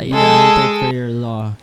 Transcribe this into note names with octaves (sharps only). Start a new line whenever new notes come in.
G#3 A4